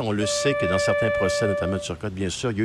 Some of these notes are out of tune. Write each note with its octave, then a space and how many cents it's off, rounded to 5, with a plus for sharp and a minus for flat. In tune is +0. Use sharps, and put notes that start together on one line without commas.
D5 -15